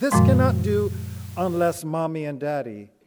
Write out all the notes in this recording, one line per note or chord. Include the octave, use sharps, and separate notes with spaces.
F#2 A#2 D#3 F3 G#3 C6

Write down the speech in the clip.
this cannot do unless mommy and daddy